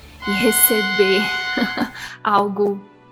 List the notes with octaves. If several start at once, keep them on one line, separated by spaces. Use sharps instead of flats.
F#5 C6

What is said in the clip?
e receber algo